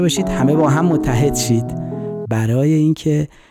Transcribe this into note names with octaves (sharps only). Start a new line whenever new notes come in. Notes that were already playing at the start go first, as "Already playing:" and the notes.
Already playing: C#3
F#3 E4 G#4
B3
D#4 F#4
C#3
A3 D#4 F#4
B2
B2
E3
G#3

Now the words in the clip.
باشید. همه با هم متحد شید. برای اینکه